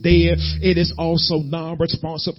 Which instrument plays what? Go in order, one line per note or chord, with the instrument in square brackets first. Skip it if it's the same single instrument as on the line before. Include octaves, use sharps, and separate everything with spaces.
[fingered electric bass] D#2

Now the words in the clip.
dead. It is also non-responsive